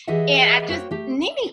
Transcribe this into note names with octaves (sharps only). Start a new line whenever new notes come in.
E3 G4 G#4 D#5 E5 F#5
A#3 F#4 C5 C#5 G5
A3 G4